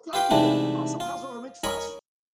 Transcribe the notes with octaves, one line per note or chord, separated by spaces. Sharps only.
F4 G4 B4 F5 G5
G#2 C3 E3 A3 D4 E4
F4
A#4 C#5 D#5 G#5 B5